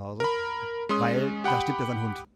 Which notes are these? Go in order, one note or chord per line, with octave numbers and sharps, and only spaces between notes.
A#4 B5
G#3 C#4 C6 D#6
G4 F#5 G5 B5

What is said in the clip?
Hause, weil da stirbt ja sein Hund.